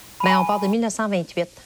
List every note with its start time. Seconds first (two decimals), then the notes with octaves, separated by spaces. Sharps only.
0.20 B5
0.24 A5
0.27 C#6
0.30 G#5